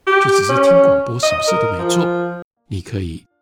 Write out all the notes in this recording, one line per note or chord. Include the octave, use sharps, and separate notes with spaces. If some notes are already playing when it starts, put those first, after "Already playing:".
G4
C#4
D#5
A#4
F3